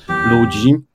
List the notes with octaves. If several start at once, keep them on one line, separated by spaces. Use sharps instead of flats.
E2 D#3 F#3 B3 G4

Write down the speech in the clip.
ludzi